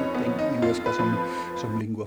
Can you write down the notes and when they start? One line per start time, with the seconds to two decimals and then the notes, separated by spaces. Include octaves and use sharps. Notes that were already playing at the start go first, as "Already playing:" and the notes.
Already playing: F2 F3 C#4 D#4 B4
0.15 B3
0.26 F3
0.39 D#4
0.62 F2 F4
0.86 B4
0.99 F3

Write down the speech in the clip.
att engelska som, som lingua